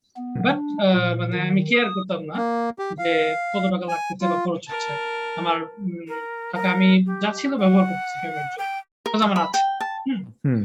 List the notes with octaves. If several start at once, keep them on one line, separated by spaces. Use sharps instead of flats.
B3
D4
A#2
D#3
D#6
A#3
G4
F5
G#5
F4
A#4 A5
A#4
A#4
G4
F#5
G5
A#4
D#5
B5
G5
A5